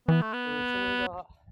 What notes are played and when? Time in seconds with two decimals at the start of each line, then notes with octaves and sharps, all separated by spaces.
0.08 E3 B3
0.22 A3
0.33 B3